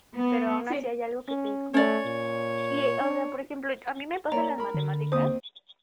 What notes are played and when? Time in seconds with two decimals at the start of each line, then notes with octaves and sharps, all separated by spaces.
0.14 B3
1.28 C#4
1.74 A3 C#4 C#5 D5
2.06 A#2
3.01 D4
4.32 A#3 C#5 D5 A#5
4.58 A#4 B5
4.74 D3
5.12 D#2 C4 C5 D#6